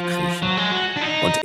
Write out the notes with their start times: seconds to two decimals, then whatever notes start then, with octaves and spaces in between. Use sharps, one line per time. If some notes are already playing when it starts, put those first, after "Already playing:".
Already playing: F3
0.42 F#3
0.57 G#3
0.72 F#4
0.96 D4
1.01 D#4